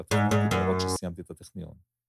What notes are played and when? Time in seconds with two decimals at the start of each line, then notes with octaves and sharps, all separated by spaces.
0.11 G#2
0.31 G#2
0.51 F#2